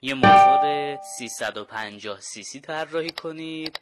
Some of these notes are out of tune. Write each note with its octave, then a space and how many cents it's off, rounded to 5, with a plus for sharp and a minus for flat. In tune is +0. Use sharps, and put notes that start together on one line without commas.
D5 +20 G5 +0